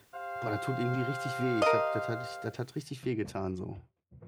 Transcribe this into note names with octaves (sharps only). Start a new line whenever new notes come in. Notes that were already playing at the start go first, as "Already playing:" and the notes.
G4 C5 F5
A#4 D#5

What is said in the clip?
boah, das tut irgendwie richtig weh. Ich hab, das hat, ich, das hat richtig weh getan so.